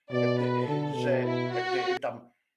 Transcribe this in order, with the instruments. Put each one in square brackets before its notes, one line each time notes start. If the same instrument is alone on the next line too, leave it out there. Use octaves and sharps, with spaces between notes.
[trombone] B2 [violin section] D5
[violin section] B4
[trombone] D3 [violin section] A4
[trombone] B2
[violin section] E4
F#4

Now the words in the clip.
e, e, że e, tam